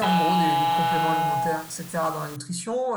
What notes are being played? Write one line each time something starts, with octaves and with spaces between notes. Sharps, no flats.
E5 G#5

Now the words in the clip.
en gros des, des, compléments alimentaires, etc. dans la nutrition.